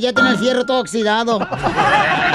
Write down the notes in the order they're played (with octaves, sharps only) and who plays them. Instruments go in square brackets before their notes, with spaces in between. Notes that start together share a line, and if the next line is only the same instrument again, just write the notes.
[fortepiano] F6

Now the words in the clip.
ya tiene el fierro todo oxidado.